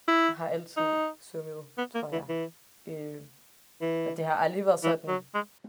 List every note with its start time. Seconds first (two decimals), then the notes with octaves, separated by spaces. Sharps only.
0.08 E4
0.77 D#4
1.78 B3
1.95 A#3
2.12 E3
2.29 E3
3.81 E3
4.83 E3
5.08 F#3
5.34 G#3